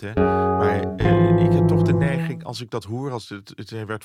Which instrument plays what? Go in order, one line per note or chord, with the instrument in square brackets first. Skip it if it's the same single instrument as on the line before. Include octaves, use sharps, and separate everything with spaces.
[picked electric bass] F#2 [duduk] G#4
[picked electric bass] G#1 F3 [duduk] E3